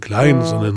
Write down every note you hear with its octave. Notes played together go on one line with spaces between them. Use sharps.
E3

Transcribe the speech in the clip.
kleinen, sondern